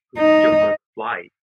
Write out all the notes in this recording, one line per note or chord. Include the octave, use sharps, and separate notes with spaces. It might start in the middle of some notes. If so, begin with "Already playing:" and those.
D#4